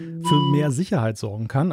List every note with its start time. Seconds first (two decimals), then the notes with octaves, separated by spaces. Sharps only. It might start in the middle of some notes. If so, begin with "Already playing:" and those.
Already playing: E3
0.24 F3 B5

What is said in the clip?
für mehr Sicherheit sorgen kann.